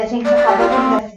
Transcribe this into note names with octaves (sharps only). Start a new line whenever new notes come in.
D5
D5
G4
F4
C4